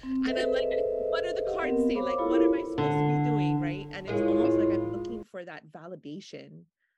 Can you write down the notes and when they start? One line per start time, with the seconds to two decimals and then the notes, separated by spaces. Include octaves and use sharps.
0.03 C4
0.25 G#4 A4 B4 C5 D#5 E5
1.45 G4 D#5 F5 F#5
1.60 B3 C4 A#4
1.95 C5 C#5 F5 B5 D6
2.18 E4 F4 G4 A4 A#4 C#5
2.78 D3
4.07 A2 G#3 A#3 F4 G#4